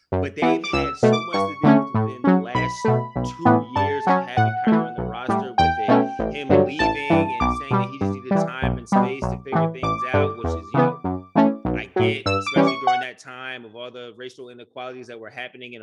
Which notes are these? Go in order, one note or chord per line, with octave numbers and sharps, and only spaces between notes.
F#2
E3 B3
D6
C#2 E6
B2 A3
D6
G2 C#6
D3 A3 C#4
A2
F#3 C#4
B1 B5
B2 A3
B1
A2 E3 B3
G2 A5
F#3 C#4
A2 F#5
A3
E3
B1
A2 G3
E2 G5
B2 A3 C#4
A1
G2 D3 F#3
A1 A5
G2 E3
B1 D6
B2 G3
G2
E3 G3
B1
B2 G3
B1
A2 E3
A1 D6
G2 D3
E2
C#3 E3 B3
F#2
E3 A3 C#4
B1
A2 F#3
G2 E6
D6
E3 G3 C#4
C#6
F#5